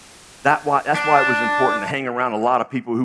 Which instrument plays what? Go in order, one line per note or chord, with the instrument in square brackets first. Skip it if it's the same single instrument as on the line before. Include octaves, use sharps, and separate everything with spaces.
[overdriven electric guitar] D4